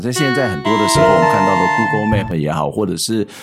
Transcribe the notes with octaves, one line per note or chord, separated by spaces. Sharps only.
F#4
E4 A#5 C6
D3 D4 F4 A#4 E5
A5
A2